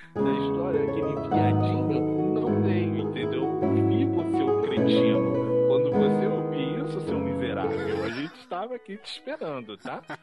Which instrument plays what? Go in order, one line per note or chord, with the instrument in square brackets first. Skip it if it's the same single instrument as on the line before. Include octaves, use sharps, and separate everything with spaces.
[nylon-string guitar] E2 C#3 G#3 G#4
A4
C#5
D#5
E5
G#2 D#3 F#3 B3 D#4 F#5
E5
D#5
B4
A4
F#4
G#2 D#3 G#3 B3 E4
A4
G#4
E4
F#4
G#2 F#3 C#4 E4 F#4
E4
F#4
G#4
A4
B2 A3 C#4 E4 B4
C#5
C#5
B4
D#3 G#3 B3 E4
F#2 C#3 E3 A3
A4
G#4